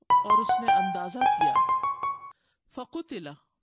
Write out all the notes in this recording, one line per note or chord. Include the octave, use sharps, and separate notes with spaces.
B5
C6
F#5
G5
G5
G#5
G#5
C6
C6
C#6
C#6